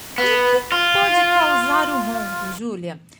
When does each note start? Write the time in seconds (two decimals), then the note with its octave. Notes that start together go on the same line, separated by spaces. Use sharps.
0.18 B3
0.72 F4